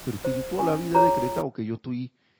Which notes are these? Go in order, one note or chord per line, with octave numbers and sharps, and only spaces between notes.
C5
C#4 G#5
F4 G#4 C#5 A#5